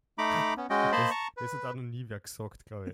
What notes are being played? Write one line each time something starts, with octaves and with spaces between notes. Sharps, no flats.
A3 D#4 A#5 B5 D6
B3 C#4
G#3 C#4 F#4 D#5 G5
A#3 C5 D#5 A5 B5 C6
A5 A#5 C#6
B4